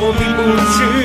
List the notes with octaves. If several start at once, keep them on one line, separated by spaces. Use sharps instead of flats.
A#3
G#3